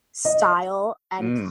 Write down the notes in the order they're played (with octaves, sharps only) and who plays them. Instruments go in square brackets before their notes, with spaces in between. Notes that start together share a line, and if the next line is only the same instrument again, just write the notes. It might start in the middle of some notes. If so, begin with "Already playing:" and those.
[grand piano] D#5